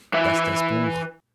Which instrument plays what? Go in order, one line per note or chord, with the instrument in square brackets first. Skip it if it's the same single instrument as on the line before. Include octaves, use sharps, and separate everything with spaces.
[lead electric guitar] E3 E5